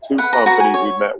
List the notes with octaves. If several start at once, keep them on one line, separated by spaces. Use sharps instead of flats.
B4 F#5
A#5
F#4 A#5
G#5
C#5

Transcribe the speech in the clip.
two companies. We met